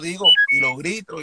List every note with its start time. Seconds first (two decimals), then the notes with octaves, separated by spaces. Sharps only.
0.25 F#7
0.37 G#6
0.49 C#7